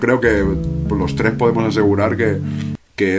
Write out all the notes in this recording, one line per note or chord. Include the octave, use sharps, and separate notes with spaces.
D2
E3
C#3
G#3
C#3
A#3
F3
D4
G2
F#3
D3
A3